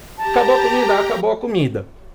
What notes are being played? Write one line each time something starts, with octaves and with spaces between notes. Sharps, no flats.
G4 A5 A#5